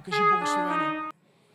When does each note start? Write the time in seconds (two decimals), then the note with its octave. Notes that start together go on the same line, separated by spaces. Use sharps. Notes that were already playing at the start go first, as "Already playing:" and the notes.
0.12 G#4
0.41 D4
0.69 D#4